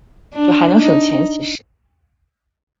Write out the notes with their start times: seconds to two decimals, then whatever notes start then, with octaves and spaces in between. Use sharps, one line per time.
0.34 D4
0.81 D#4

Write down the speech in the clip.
就还能省钱，其实。